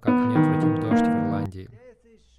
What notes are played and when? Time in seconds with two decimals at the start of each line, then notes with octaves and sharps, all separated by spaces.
0.08 B3
0.35 D#3
0.63 D#3
0.91 A#3